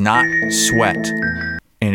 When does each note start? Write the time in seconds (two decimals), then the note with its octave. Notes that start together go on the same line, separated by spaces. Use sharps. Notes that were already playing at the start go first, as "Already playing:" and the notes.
0.14 E3 A#6
0.23 A6
0.32 A#6
0.42 A3 E4
0.69 E3 A6
0.96 A3 E4
1.22 E2 G6
1.41 G6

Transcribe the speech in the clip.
not sweat, and